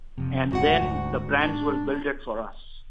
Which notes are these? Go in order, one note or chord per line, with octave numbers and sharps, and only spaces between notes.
F2 C3
D2 G#2 F#4 F#5
D4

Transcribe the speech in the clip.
and then the brands will build it for us.